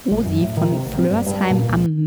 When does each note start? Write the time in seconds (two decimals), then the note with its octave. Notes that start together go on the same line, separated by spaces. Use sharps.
0.11 A#1
0.25 F#2
0.41 A2
0.57 D#3
0.71 C3
0.85 A1
0.97 C4
1.11 G2
1.26 G2
1.50 A#2
1.69 C#2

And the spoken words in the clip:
OSI von Flörsheim am